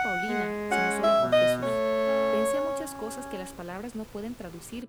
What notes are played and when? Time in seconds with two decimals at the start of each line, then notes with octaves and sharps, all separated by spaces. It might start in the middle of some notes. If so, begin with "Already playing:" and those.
Already playing: F#5
0.26 G#3
0.71 C#4 F#5
1.01 E5
1.16 B2
1.32 D#5
1.62 A3 C#5
2.06 C#4
2.51 C#4